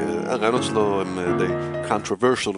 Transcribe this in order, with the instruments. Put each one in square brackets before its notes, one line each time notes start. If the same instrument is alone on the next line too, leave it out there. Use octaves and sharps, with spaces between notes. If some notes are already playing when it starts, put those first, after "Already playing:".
Already playing: [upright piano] G#2 F3 G#3 C#4 F5
G#1 F#2 C#3 E3 A3
F2 D3 F3 A#3 E5
D#5
D#5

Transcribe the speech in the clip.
uh, הרעיונות שלו הם uh, די controversial